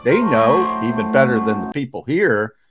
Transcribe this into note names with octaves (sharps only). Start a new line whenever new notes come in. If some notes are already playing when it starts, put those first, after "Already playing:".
Already playing: D5
A#4 C5
F#3 A3
C#5 D#5
A2 C5 D5
F#3 A3
F#2